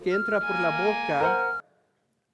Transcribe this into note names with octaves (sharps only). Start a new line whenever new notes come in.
F6
A#3 G#5
A#4 C5 F#5 F6